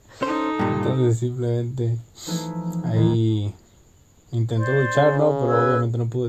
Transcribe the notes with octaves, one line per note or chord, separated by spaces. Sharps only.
C#4 D#4 A4 C5
G2 A#2
E3 F3 A3 D#4 E4 B4
D#2 A#2 D#3 E3
C5 D5 C6
C#3
B4 E6 G#6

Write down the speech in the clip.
Entonces simplemente ahí intentó luchar, ¿no? Pero obviamente no pudo.